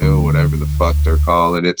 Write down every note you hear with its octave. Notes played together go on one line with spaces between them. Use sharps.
D2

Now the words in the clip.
Hill, whatever the fuck they're calling it.